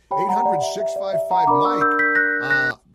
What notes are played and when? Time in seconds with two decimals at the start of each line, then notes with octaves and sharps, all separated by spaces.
0.11 G4 C#5 G5 B5
0.29 F#5 A#5
0.45 D5 F#5
0.62 E5
0.80 E5
0.96 D5
1.13 E5
1.31 F#5 A#5
1.47 D4 A#4 D5 B5 D6
1.64 C#6 E6
1.81 E6 G6
1.99 G6 B6
2.15 F#6 A#6
2.50 F#6 A#6